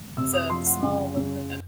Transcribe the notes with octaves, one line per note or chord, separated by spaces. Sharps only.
C3 E6
D#6
F3 C6
F#5
C#3
C#3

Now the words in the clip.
It's a small women